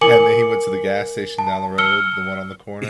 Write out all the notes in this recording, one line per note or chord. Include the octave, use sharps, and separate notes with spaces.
A#4 G#5 D6 C#7 F#7
A5
E6 F6 C#7 G7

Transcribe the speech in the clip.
And then he went to the gas station down the road, the one on the corner.